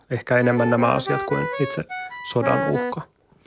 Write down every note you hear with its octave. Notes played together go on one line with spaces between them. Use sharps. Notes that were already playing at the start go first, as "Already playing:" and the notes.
B3
A4
C4
G4
B4
C#5
F#5
B5
C#4
B3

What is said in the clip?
Ehkä enemmän nämä asiat kuin itse sodan uhka.